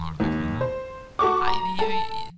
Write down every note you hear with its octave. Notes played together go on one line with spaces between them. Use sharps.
D#2
C5
F#4 A4 C#6 D6
A#5
A4 A5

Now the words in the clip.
har du det, kvinne? Nei, vi